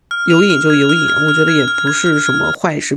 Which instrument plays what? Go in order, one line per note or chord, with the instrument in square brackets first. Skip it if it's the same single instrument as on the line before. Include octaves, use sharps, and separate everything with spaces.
[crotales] F6
F7
F6
G#6
F6
F6
F6
G#6
F6
G#6
F6
F6